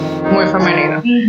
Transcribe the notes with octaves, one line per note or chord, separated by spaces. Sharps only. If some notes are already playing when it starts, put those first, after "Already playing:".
Already playing: F2 D#3
D#2 D#4
D#3 F4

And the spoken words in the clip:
Muy femenino.